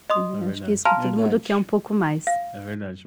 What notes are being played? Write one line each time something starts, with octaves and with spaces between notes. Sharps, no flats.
D#5 C6 D#6
F5 A5 A#5 C6 F6
F5